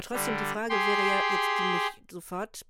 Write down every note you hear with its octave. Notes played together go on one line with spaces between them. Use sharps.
D3 G3
G4 G#4 G5 C6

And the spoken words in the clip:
trotzdem, die Frage wäre ja jetzt, die mich sofort